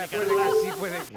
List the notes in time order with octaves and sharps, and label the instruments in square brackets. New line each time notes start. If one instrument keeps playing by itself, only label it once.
[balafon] G#4
G4
C6
G5
A4